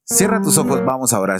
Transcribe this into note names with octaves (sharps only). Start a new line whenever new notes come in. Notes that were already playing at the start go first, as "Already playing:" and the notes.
A#3
G3
B3
F#3 A#3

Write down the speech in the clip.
Cierra tus ojos, vamos a orar.